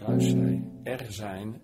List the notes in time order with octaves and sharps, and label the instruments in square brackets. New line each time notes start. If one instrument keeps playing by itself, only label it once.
[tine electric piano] B2 F#3 A3 C4